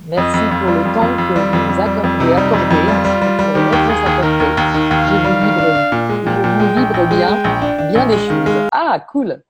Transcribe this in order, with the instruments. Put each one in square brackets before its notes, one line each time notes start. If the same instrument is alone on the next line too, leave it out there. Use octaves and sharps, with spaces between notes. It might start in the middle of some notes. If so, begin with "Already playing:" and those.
[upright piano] F2 [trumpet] D#5
[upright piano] F2
[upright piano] F2 [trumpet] F4
[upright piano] G3
F2
F2
F2
G3
F2
F2
G3
F2
[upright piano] C3 [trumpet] D#4
[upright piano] G3
F2
F2
[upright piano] G3 [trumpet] F4
[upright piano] G3
G3
G3
[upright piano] D#3 [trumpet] G4
[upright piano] D#2
[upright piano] D#2 [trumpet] G#4
[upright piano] D#2
[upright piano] D#3 [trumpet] A#4
[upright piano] D#2
D#2
D#3
[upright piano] D#2 [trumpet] F5
[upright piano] D#3
G3
D#3
D4
D4
A#2
G#3
[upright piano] A#2 [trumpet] G5
[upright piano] A#2
G#3
A#1
A#1
G#3
G#3
A#1
D4
D4
A#1
G#3
[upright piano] D#3 [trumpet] F5
[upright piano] G#3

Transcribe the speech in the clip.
Merci pour le temps que vous nous avez accordé, ainsi que pour les réponses apportées. Je vous vibre, je vous vibre bien, bien des choses. Ah, cool.